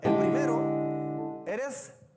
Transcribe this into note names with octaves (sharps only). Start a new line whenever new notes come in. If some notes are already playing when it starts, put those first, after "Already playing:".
D3 G#3 E4 G4 G5